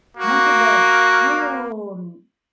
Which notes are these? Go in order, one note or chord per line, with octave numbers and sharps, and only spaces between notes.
A#3 F#4